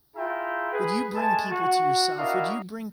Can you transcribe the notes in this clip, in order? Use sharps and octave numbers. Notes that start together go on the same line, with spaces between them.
E4 F4 G#4 E5 G5 A#5
G#4 B4
G#3 A3 G#5 A5
F#4
D4 E4 F#4 A#4 D#5 F5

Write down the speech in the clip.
Would you bring people to yourself? Would you bring